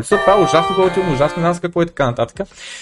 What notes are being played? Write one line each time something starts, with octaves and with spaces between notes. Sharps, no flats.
G4 A#4 E5 G5
F3 D4